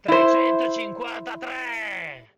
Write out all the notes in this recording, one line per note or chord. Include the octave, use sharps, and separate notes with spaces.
E4 C5